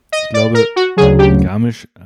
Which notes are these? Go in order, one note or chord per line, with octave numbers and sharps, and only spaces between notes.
D#5
D5
A#4
F#4
D2 C#3 F#3 G#4
G4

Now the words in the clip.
ich glaube, in Garmisch